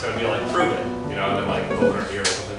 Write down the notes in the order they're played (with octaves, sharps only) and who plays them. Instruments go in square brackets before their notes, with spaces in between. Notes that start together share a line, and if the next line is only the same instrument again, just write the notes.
[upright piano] A#2 [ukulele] E5
[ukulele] C#5
[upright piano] F#3 [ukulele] D5
[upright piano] B3
[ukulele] E5
[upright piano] A#2 [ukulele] F#5
[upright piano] F#3 B3
D3
G3 A#3
[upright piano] D3 [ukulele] E5
[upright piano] G3 A#3 [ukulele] C#5
[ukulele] B4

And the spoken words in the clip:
gonna be like prove it, you know, and then like over her ear or something.